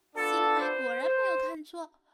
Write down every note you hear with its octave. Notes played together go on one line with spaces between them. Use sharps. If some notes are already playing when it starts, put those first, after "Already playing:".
B3 D4 F4 A4
C5
C5